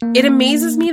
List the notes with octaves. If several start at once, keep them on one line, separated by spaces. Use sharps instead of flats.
A#3